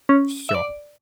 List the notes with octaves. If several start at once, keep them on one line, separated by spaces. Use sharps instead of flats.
C#4
E5
D5